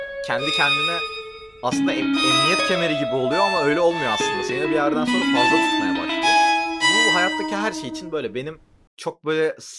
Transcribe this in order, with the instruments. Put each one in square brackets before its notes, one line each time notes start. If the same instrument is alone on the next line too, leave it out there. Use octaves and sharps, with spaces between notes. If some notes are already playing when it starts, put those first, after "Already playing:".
Already playing: [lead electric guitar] C#5
[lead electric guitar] A4 [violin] D#6
[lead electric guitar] C#4
D#4
C#4
[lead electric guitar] D#4 [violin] D#6
[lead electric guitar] E4
D#4
C#5
E5
[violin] A5
[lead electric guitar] C#5 [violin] A5
[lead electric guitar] A4
G#4
F#4
F#4
E4
D#4
B3
[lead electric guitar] B3 [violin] B5
[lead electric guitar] C#4
[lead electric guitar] E4 [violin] A5
[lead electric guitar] E4
D#4
C#4
D#4
E4
[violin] G#5
[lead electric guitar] D#4 [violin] B5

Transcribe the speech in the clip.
kendi kendine aslında em emniyet kemeri gibi oluyor ama öyle olmuyor aslında. Seni bir yerden sonra fazla tutmaya başlıyor. Bu hayattaki her şey için böyle. Benim çok böyle